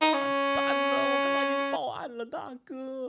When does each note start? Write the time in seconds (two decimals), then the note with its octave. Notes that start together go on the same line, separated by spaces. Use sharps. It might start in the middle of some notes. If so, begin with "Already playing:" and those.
0.01 D#4
0.14 C#4